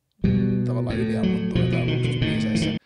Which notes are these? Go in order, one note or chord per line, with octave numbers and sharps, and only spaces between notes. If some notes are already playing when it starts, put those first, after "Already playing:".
B2 G3
A2
F#3
B2 F3
E3
D#3
D3
A2 D#3
E3
D#3